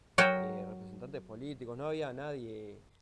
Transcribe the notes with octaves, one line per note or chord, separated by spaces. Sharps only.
F#3 F#4 A#4 G5